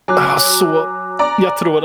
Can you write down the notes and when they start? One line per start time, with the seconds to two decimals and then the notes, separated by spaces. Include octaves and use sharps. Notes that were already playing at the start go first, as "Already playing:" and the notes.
0.08 F#3 G#5 D6 F#6
1.19 D5 A#5